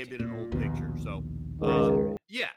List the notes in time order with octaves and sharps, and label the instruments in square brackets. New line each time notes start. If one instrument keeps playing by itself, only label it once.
[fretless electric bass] A#2
A#1 D#2 B2
[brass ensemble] C#2 D#3